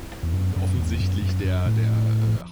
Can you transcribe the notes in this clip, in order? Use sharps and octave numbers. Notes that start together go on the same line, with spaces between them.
E2
F#2
F#2
E2
F#2
F#2
F#2
A2